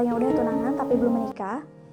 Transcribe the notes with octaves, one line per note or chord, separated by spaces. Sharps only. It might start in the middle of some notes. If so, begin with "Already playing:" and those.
A4
D#4
C#4
C4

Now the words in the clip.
yang udah tunangan tapi belum menikah,